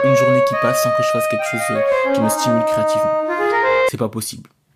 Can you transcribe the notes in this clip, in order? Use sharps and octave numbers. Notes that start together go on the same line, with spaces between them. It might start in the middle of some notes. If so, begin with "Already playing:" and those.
Already playing: C#5
D#5
G5
F5
D#5
C#5
C#5
C5
C#4
D#4
D#4
F4
G#4
A#4
C5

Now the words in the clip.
une journée qui passe sans que je fasse quelque chose qui me stimule créativement. C'est pas possible